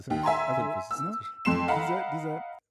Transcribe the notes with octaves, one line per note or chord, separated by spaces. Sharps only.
D#2
E5 G#5 A#5 C6
E6
F2 C6 C7 E7
D#5 F5 F#5 A#5 B5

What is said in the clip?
Ist? 5. Also Fünf ist es ne, inzwischen. die, diese, diese